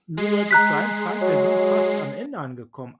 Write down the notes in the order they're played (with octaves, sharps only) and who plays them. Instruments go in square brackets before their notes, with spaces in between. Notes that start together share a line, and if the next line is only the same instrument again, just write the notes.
[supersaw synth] G#3 C7
[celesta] A#5 F#6 B6
[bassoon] F#3